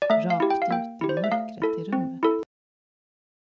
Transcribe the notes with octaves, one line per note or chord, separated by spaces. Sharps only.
D5
A3 E5
F5
E4 G4
G5
F5
A#3 G5
E4 G4
C5
D5
E5
A3 F5
E4 A4
C4
E4 A4